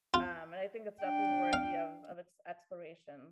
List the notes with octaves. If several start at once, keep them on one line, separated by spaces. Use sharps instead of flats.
F4
D4 G5
F5